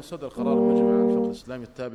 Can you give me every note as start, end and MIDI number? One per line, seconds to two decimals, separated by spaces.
0.38 1.31 55
0.38 1.31 58